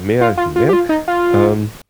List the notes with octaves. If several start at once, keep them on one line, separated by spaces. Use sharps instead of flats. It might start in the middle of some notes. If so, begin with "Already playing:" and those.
F4
F4
F4
G4
F4
D#4
F4